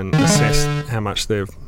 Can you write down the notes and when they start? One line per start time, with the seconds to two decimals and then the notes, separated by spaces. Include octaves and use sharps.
0.13 D#3
0.19 C#4
0.24 E3
0.30 G#3
0.35 D3